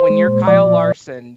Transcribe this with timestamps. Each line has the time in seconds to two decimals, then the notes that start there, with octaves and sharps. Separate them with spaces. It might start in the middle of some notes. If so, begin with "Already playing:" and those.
Already playing: C5
0.10 G#3
0.28 A#2
0.47 F3 D5
0.66 A#2